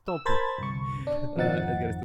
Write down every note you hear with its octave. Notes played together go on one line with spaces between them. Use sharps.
E6
A#4 C5 A5 B5 G#6 A6
G1 C2 C#6
D4
G#1 F2 F3 D#4 F#5 A6